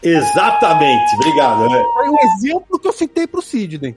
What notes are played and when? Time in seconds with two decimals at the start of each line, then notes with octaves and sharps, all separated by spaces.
0.15 G5
0.21 G#5
1.17 A#5
2.12 A5